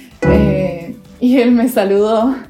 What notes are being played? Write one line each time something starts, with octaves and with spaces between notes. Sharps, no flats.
D2 D3 F#3 C#4 E4 B4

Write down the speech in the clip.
Eh, y él me saludó